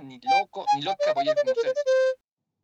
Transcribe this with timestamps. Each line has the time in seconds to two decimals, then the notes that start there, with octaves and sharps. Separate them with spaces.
0.27 G5
0.67 G#5
0.87 G5
1.00 D5
1.06 D#5
1.16 F5
1.26 D#5
1.36 D5
1.46 C5
1.56 A#4
1.66 C5
1.76 D5
1.86 C5